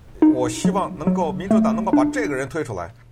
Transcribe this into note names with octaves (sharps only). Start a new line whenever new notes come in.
D#4
F#3
F#3
A3
D4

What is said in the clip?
我希望能够民主党能够把这个人推出来。